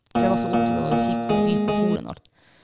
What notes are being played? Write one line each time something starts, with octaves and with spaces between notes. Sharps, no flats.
A#2
A#2
A#2
G#3
G#3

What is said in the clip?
for jeg var så opptatt av å kikke hvor den rypa for og alt.